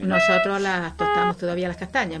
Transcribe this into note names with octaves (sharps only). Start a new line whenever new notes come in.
E5
G#4